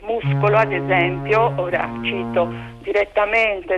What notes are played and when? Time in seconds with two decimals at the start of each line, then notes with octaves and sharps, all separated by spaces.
0.22 C#3
1.71 A#2